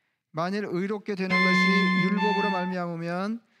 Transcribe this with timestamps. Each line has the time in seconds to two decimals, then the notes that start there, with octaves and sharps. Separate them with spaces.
1.30 F#3 C6 A6
2.18 A5